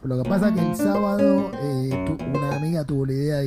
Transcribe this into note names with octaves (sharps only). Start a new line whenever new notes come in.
D#2
A3
F3
D4
C5
C#4
G3
C4
F#2
E2
C5
G#5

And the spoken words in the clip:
Lo que pasa es que el sábado eh, tu- una amiga tuvo la idea de